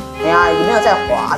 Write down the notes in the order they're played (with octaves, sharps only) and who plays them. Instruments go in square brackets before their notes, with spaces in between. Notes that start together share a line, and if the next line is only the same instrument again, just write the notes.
[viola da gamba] G#4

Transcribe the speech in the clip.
哎呀，也没有在滑。